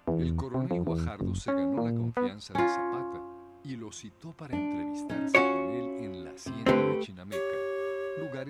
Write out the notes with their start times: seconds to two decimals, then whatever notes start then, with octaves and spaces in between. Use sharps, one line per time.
0.08 E2
0.54 C3
0.71 F2
0.87 E2
1.21 F#1
1.48 C#4
1.78 A#2
2.17 B3
2.55 C#4 F4
4.53 D4
5.10 C#4 D#4
5.35 C#4 F4 F#4 C#5
6.46 C3
6.66 D3 A3 C4 G4 B4
7.32 G4 C#5